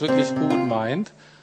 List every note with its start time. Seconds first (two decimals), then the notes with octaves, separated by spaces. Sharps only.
0.08 C3 C4
0.36 C3
0.50 F4